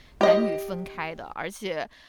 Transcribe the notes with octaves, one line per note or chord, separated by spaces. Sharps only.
G4 D#5